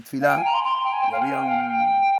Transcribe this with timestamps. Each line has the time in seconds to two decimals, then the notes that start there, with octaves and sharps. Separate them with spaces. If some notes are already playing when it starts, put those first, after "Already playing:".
0.21 F5
0.29 G5
0.38 G#5
0.45 A#5
0.54 C6
0.64 C6
0.84 G5
0.93 G#5
1.03 G5
1.12 F5
1.22 G#5
1.35 G5
1.48 F5
1.61 G5